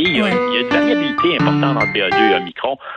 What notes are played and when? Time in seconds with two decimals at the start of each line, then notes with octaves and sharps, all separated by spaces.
0.05 C7
0.31 B3
0.71 D4
1.18 D6
1.39 D3
1.81 C7
2.11 G4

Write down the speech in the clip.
Il y, a, il y, a, une variabilité importante entre BA2 et Omicron,